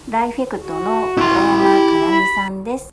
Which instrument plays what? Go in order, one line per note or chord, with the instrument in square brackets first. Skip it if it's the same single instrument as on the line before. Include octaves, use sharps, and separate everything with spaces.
[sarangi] F#4
[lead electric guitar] E4 C6
[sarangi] G4
B5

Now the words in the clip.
ライフェクトの片山かなみさんです。